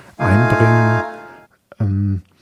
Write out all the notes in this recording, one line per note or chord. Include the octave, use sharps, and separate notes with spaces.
A3 D#4 F4 F5 G#5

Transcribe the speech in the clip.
einbringen, ähm,